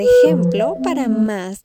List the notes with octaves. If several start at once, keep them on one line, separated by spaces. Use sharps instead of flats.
B4
F3
E5
C4
A3